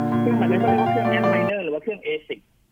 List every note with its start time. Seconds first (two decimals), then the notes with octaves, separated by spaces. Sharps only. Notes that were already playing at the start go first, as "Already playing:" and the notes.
Already playing: A#2 D3
0.12 A#2
0.31 A#3
0.49 G3
0.60 F5
0.67 A#2 G5
0.78 G5
0.86 A#2 F5
1.05 A3 D5
1.24 F3 D5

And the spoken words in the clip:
เครื่องแบบนั้นเขาเรียกว่าเครื่อง Antminer หรือว่าเครื่อง ASIC